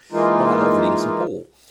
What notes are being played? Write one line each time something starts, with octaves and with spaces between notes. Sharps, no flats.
E3 G#3 A#3 D#4 F4